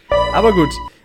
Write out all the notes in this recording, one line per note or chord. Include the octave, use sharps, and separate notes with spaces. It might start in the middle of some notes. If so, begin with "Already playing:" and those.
A#1 D5 B5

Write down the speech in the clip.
Aber gut,